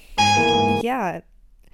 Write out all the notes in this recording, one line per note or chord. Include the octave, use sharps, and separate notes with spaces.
G#2 G#5
E3 A#3
G#2